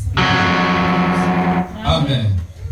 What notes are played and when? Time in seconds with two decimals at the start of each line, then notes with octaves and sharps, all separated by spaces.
0.18 F2 F#3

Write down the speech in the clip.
Mhm. Je lis la parole du Seigneur. Amen.